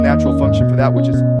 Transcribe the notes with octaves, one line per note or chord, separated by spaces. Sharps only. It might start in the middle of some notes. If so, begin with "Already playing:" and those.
Already playing: E2 A#3 D#5
D#3
C#4
G#2
B2
B2
C#4
B2